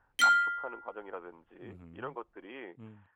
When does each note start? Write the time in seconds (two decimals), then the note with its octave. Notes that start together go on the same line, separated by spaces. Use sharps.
0.19 F6 B6 G7